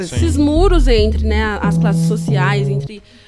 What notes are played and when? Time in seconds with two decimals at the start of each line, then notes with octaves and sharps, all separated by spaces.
0.17 E2
0.56 E1
0.98 D2
1.64 E3
2.28 C#3